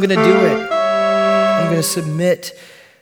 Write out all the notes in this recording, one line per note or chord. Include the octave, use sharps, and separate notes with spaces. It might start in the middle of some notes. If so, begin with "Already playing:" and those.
A3 G4 F5
G3 C#5 E5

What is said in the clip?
going to do it. I'm going to submit